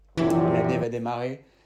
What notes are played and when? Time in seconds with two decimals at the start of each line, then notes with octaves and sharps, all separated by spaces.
0.17 A#1 F#2 C3 E3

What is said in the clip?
l'année va démarrer.